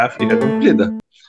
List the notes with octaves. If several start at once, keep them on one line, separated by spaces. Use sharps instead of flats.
A3
A#3
A3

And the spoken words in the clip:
a África completa.